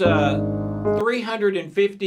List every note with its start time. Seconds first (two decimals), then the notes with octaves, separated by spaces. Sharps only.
0.04 G#1 G#2 G#3 D4
0.85 G#3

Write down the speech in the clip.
a 350